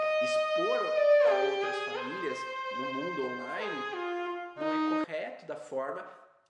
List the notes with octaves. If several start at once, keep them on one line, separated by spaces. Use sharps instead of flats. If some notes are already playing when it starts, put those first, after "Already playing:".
Already playing: D#5
D5
G4
G#4
C5
G#4
F4
D#4